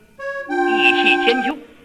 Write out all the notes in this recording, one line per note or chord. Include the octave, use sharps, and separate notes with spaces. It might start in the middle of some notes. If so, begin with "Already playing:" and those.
C#5
D4 F4 G5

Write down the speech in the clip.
意气千秋，